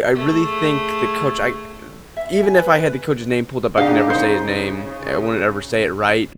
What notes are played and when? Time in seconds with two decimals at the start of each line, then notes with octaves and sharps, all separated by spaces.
0.15 A3 G#4
2.17 E5
2.43 G#5
2.59 B4
2.77 B4
3.77 C#3 D4 D#4 G4 G#4 F5
4.10 C#3 D#4 C5